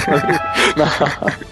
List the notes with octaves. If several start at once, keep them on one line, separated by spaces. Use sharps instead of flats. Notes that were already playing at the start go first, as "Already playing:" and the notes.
G5
E5
G5
G#5
E5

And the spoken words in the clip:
sabe?